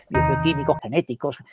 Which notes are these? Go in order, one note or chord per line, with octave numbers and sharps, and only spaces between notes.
E2 C3 D#3 D#4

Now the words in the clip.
Bioquímicos, genéticos,